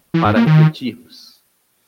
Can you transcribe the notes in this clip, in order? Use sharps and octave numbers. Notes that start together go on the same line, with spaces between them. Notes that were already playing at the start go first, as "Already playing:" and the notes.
E3
G#2
A#3
D#3